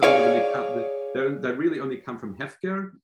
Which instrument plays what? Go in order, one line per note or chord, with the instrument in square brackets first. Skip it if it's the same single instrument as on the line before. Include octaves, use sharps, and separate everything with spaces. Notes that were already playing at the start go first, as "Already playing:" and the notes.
[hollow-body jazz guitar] G#4 C#5 D5 F5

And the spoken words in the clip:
only really come, they really only come from hefker.